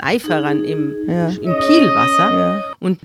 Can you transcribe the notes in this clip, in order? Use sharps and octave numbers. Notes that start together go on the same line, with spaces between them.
D#4 G#4
C#4 C#5 D#5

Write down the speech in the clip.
Eiferern im, Ja. im Kielwasser. Ja. Und